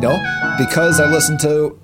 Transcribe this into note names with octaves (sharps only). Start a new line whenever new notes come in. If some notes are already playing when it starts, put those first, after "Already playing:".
Already playing: E2 C#3 E3 A3
G#5
F#5
D#3 A3 C#4 E4 F#5
F#2 E3 C4 D#4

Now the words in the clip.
know, because I listened to